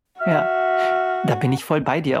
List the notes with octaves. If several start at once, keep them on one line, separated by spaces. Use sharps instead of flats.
F#4 E5 F6